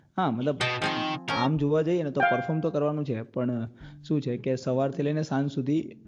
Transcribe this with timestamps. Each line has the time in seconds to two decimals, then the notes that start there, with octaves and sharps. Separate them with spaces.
0.61 B2 D#5 G5 A5
0.82 D#3 F3 C4 G#5
1.28 F3 C#4 A#4
2.20 F5 G5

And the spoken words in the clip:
હા મતલબ આમ જોવા જઈએ ને તો પરફોર્મ તો કરવાનું છે પણ શું છે કે સવારથી લઈને સાંજ સુધી